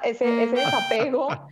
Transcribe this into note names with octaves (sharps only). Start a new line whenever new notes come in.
A#3
G5